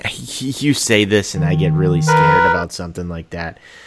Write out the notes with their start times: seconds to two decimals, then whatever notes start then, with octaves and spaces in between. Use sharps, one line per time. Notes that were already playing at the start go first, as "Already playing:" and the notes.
1.36 D#3
2.08 A#4 B4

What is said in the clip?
you say this and I get really scared about something like that.